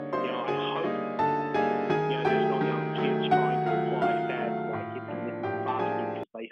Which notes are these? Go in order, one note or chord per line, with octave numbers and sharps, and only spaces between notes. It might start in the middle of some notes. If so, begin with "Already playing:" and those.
Already playing: D3 G3 A#3 D#4 C#5
G3 A#3 D#4 C5 C6
D3 G#4 G#5
G3 A#3 D#4
D3 A4 A5
G3 A#3 D#4 G#4 G#5
D#3 G#4 G#5
F#3 A3 G4 G5
D#3
F#3 A3
D#3 F#4 F#5
F#3 A3 F4 F5
D#3 F4 F5
F#3 A3
A2
F3 A#3 D4
A2 G4 G5
A5
F3 A#3 D4 G#4 G#5